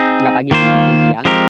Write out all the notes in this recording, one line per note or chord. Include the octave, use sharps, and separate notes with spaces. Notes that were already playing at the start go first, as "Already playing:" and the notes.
Already playing: C4 D#4 G#4
D#3 A#3 F4 C5
F3 G#3 C4 G4 A#4